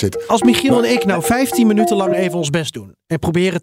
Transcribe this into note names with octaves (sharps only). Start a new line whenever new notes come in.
A#4
F4 G5
A#4 G5
A#4 G5
A#4 G5
F4 G5
F4 F5
F4 D#5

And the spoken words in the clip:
zit. als Michiel Maar- en ik nou 15 minuten lang even ons best doen en proberen